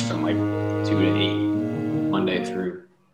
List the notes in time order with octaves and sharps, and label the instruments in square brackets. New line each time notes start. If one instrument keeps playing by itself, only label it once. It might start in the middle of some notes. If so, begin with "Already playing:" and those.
Already playing: [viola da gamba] A#2
[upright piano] D#4
[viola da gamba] G#2 [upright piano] G#3
[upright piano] A#4
A#4
D#3
G#3
D#4
[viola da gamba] A#2 [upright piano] G#3
[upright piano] D#3
D#3
F#3
A#3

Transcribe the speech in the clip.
from like two to eight, Monday through